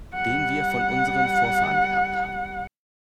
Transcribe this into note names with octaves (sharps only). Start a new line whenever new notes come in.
G3 F#5